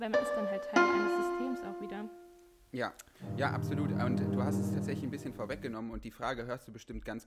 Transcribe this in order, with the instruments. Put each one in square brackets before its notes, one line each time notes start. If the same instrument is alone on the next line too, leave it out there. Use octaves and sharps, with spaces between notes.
[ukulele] D5
F4
[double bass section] G2 A#2 D#3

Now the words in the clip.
Weil man ist dann halt Teil eines Systems auch wieder. Ja, ja, absolut. Und du hast es tatsächlich ein bisschen vorweggenommen und die Frage hörst du bestimmt ganz,